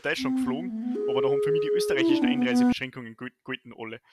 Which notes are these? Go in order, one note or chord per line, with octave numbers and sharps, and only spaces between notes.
C4
B3
B3
A3
B3
G#4
E4
D4
B3
B3
B3